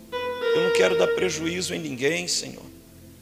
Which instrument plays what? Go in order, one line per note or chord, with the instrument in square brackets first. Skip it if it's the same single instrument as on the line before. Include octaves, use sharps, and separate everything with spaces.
[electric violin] B4
A#4